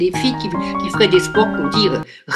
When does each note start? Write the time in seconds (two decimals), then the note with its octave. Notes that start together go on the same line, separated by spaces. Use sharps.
0.14 D#3 G#5
0.34 A#5
0.54 G3 C#4 C6
0.75 C#6
0.94 D#3 F6
1.14 F6
1.34 G3 C#4 G6
1.54 F6
1.64 C#6
1.74 D#3 D#6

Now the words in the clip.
y a des filles qui, qui feraient des sports qu'on dit euh,